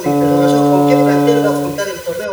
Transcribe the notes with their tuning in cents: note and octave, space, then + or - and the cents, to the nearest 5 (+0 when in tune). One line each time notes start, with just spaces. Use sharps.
D3 -35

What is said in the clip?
de interrogación con qué plantel va a afrontar el torneo